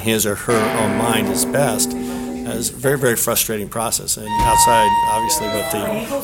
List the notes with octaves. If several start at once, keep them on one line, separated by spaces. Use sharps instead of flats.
B3 C4 G4 A4 A#4 E5
A#5
E5